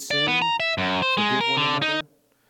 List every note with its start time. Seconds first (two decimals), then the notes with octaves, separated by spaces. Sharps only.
0.11 D5
0.28 B3
0.42 A#5
0.60 E5
0.78 F#2
1.02 C5
1.17 G#3
1.41 A#4
1.57 D3
1.82 D#4